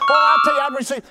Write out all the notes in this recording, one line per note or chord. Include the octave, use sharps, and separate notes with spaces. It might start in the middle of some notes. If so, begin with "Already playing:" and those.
C#6
F6
E6
F6
D6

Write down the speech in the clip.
Oh, I tell you, I'd receive.